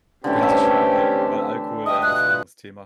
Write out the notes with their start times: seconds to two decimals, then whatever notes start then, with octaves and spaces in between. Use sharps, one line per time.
0.24 D3 E3 A3 C4 C#4 G4
0.43 E5
1.86 G4 D#5 E5 D#6
2.03 B2 F4 F#6